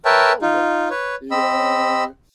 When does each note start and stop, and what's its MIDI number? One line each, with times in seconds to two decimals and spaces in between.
0.05 0.32 70
0.05 0.32 71
0.05 0.32 73
0.05 0.32 76
0.05 0.32 79
0.05 0.32 81
0.42 0.89 63
0.42 0.89 65
0.90 1.15 71
0.90 1.15 73
1.31 2.04 60
1.31 2.04 75
1.31 2.04 83
1.31 2.04 88